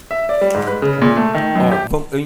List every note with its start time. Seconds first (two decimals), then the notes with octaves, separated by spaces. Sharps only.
0.11 E5
0.29 D5
0.41 G3
0.54 G#2
0.67 B4
0.82 C#3
1.02 A#2
1.16 A3
1.34 D#3
1.55 F#2
1.71 G4